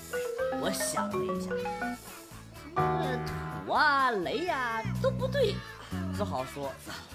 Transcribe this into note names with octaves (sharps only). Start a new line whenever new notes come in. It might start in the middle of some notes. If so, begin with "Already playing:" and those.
B4
A#4
C5
C4
E5
D#5
G#3
F#4
F#3
B4
G#5
B3
D#2 F#4 D6
B1
F#2